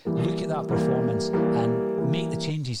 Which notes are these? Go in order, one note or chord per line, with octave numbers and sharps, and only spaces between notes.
E3 G3 A#3
E3 G3 A#3
E3 G3 A#3
E3 G3 A#3